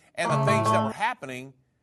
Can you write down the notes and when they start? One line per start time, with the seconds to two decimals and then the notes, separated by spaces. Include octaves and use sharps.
0.25 A#3
0.30 C#3 A3
0.48 A2 A3
0.66 A2 A3